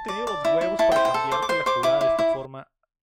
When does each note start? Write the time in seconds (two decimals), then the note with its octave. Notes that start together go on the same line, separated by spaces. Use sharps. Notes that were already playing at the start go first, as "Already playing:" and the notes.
Already playing: A5
0.08 D5
0.27 D5
0.45 E4
0.61 E4
0.79 E4 A5
0.92 G5
0.96 C5
1.05 G5
1.14 A4
1.32 C5 D6
1.42 D6
1.49 C5 C6
1.66 C5 D6
1.83 E4 D6
2.01 E4
2.19 E4